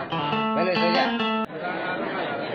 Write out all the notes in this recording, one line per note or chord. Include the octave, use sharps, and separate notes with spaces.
E3
D3
A3
A3
C4
A#3
A3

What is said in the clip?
ဘယ်လိုဆိုကြ